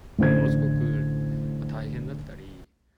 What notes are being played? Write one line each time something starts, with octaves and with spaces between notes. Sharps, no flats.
A1 D3 C5 G#6